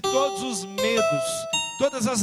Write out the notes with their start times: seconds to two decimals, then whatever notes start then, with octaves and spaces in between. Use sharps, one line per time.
0.04 G4
0.78 C5
0.97 E5
1.53 A#5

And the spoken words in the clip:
todos os medos, todas as